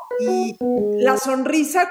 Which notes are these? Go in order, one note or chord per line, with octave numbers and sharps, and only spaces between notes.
B4
F#4
B3
G#3